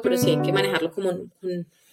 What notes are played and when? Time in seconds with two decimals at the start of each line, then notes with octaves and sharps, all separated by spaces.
0.04 B3
0.22 D3
0.39 F#4
0.57 B4